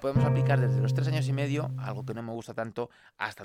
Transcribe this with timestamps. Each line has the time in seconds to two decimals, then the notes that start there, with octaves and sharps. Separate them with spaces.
0.15 C3 A#3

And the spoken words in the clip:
podemos aplicar desde los 3 años y medio, algo que no me gusta tanto, hasta